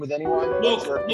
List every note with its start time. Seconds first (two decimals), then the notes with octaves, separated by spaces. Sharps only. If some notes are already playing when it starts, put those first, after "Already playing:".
0.25 F#4
0.33 G4
0.42 B4
0.51 C#5
0.96 D5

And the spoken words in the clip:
with anyone. Look, look,